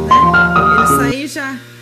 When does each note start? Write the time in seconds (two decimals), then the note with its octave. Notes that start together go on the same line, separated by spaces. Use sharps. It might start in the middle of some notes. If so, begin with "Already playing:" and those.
Already playing: D#2
0.11 C6
0.22 F3
0.34 F6
0.56 D#2 D#6
0.78 D#6
0.90 C#3